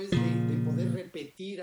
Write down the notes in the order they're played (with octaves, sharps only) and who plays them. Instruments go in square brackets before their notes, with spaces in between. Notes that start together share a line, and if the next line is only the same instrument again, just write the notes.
[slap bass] A#2 C#3 F3